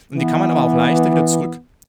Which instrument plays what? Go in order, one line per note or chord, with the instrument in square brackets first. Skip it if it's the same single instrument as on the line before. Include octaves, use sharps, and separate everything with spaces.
[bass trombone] E3 [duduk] B3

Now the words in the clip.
Und die kann man aber auch leichter wieder zurück,